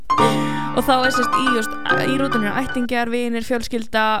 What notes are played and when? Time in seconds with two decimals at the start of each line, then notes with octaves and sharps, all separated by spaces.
0.10 C6
0.18 D3 A3 C4 A#5 D6
1.04 F#6
1.14 D#6
1.23 D6
1.33 C6 D#6
1.46 D6 F#6
1.89 D3 F#3 C4 D#6 G6
2.32 D6 F#6
2.69 F#6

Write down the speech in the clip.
Og þá er sérst í, just, í rútunni eru ættingjar, vinir, fjölskylda